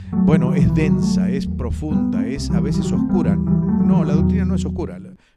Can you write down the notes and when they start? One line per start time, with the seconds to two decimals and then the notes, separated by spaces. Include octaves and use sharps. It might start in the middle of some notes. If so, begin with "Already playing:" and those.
Already playing: F#2
0.13 F#3 A3
0.28 E3 G3
0.43 D#3 F#3
0.58 B2 E3
0.62 C2
0.69 E3
0.79 D#3 F#3
0.91 D#3 F#3
1.02 F#3 A3
1.46 D#2
1.91 G3 B3
2.13 A3 C4
2.36 C2 C3
2.50 E3 G3
2.65 E3
2.74 G3
2.80 D#3 F#3
2.95 A3 C4
3.09 G3 B3
3.24 D#2 E3 G3
3.47 E3 G3
3.62 G3
3.68 F#3 A3
3.80 F#3 A3
3.91 E3 G3
4.02 D#3 F#3
4.13 E2 B2 D#3 F#3